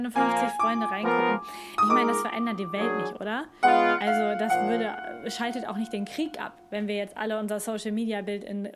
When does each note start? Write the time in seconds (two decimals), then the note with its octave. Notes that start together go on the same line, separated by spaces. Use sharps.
0.16 A#2 F3 A#3 G#5
0.59 D6
1.03 F3 B3 F4 A#4
1.78 D#6
1.89 G#3 D#4 A#4 D6
2.76 F#3 D4 G#4
3.63 G#3 B3 F4 F#5
4.07 F5
4.50 A#2 F3 F#5